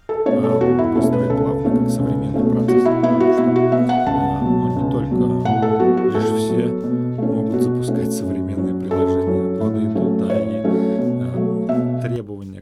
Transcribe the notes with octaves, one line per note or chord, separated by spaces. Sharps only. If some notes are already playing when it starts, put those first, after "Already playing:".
A4
B2 A3 C#4 C#5
A4
E2 F#4
E4
B2 A3 C#4 A4
B4
C#2 A4
B2 A3 C#4
C#2
B2 A3 C#4
B2 F#4
E4
B3 E4
F#4
B2 E4
F#4
B3 E5
F#5
C#2 A5
B2 F#3
C#2
B2 F#3
A2 F#5
A4
F#3 B3 F#4
F#4
A2 A4
F#3 B3
B2
A3 C#4
B2 F#4
A3 C#4
F#2
F#3 C#4
F#2 A4
F#3 C#4
A2
F#3 A3 C#4
A2 C#5
F#3 A3 C#4
B2
F#3 A3
B2 E5